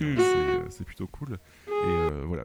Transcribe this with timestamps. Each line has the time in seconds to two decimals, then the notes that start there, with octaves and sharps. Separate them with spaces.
0.16 F#4
1.69 G#4